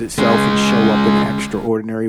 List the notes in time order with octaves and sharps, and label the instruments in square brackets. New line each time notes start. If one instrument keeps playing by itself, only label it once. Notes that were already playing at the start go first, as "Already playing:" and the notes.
[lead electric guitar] C#3 G#3